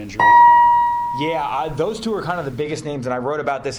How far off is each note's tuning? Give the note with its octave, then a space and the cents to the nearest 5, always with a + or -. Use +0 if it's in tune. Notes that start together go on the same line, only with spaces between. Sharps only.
A#5 +45